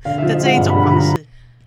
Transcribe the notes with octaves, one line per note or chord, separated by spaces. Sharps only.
D3 F5
F3 E5
D#5
G#3
F#5
G2 F5
D3 B5
B5
F3
A#5